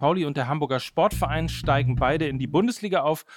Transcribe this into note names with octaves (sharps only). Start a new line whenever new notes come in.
A#1
B2
D3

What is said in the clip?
Pauli und der Hamburger Sportverein steigen beide in die Bundesliga auf.